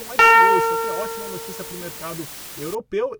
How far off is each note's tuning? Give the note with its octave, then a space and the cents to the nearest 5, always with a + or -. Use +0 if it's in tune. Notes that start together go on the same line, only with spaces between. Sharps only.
A#4 -40